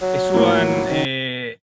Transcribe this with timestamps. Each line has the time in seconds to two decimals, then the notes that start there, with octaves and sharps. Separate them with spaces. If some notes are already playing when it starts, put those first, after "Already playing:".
Already playing: F#3
0.34 A2 F3 A#3
0.90 D#3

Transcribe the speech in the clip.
suban,